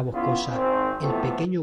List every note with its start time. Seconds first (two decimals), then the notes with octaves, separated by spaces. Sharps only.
0.13 C#3 B3 E4 F4
0.51 G#1 C4
1.00 A2 C3 E3 F3 A3 B3